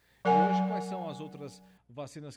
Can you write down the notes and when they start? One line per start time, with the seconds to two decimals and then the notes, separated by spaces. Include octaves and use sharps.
0.25 F#3 A#4 F#5 G#5